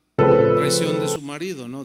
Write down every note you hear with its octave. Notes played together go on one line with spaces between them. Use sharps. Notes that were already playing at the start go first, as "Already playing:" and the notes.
C#3 F3 A3 C4 A4 B4